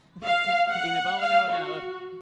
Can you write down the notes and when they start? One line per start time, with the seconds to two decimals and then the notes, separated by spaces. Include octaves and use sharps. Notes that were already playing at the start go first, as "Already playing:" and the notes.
0.24 F5
0.69 F#5
1.20 F5
1.50 F#4